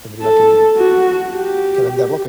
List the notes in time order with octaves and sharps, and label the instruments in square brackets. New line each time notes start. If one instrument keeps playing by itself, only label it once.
[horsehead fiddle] A4
F#4
G4